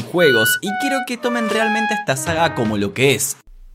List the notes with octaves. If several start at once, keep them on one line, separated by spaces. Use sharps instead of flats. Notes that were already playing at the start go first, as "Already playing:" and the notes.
F#6
F#5
D5
G#5
D#4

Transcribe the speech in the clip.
juegos y quiero que tomen realmente esta saga como lo que es.